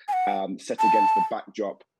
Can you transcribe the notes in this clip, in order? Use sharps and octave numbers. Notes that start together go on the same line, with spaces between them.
G#5
F#5
A5